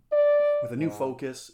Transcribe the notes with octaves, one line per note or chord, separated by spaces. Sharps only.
D5
G#2